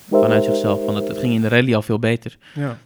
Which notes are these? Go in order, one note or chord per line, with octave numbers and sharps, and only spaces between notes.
G#3 D#4 G4 A#4 C5 E5